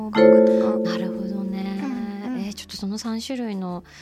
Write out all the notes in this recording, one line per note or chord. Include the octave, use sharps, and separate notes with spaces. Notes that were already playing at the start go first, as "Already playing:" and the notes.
A3 E4 F4 A4 C5 C#5